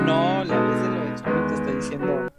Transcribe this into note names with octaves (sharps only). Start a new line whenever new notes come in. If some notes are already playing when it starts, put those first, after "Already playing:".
Already playing: C#3 G#3 D#4 F#4
B2 G#3 D#4 A4
E2 D#3 G#3 B3
F#3 B3 F#4